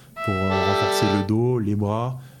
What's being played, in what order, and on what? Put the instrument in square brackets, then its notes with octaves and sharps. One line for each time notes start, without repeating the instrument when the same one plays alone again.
[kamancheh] E5
[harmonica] G3 A4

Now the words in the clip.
pour euh, renforcer le dos, les bras,